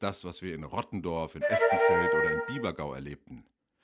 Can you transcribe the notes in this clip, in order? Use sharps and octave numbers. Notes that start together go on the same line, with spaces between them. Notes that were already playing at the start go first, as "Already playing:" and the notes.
D5
E5
A#4
G5
A#4